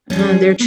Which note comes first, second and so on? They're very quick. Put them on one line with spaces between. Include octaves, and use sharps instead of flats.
C#4 F3 G3 G#4